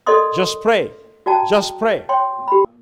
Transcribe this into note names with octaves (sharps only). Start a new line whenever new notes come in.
A4 A#4 D5 D#5 C6 D#6
F#4 D5 G5 A5 A#5
C#5 G5 C6
G4 B5